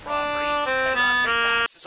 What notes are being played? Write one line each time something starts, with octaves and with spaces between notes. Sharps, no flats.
D4
C4
B3
A#3